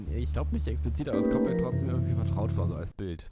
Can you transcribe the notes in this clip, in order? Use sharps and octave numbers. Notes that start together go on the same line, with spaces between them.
D2
A3 A#3 C#4 D#4 G4 B4
F3 A#4
F#2 C3 E3